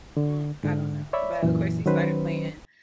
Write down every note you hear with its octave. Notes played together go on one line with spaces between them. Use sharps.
D3
G#2 D3
C#5 D5 E5 B5
F#2 A#2 E3
D#3 F#3 C#4 B4 C5